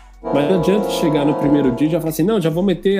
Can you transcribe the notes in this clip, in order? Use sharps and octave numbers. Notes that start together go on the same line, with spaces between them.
F3 A3 B3 C#4 E4 A#4